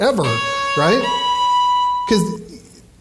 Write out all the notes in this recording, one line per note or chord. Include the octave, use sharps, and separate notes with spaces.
C#5
B5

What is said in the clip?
ever, right? Because